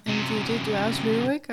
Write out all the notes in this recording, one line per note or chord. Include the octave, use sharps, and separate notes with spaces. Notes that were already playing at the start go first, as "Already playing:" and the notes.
F#2 C3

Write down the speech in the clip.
Jamen, det er jo det. Du er også løve, ikke?